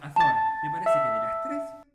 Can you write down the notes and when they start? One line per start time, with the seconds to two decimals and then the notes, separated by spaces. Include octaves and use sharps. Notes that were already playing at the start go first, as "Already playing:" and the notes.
0.16 A5 A6
0.86 E5